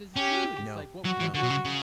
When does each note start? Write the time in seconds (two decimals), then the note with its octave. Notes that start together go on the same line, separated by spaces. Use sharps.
0.16 C#4 G4
1.05 F#3 F#4
1.20 E3
1.35 D3 F#4
1.43 B2
1.50 C#3
1.65 C#3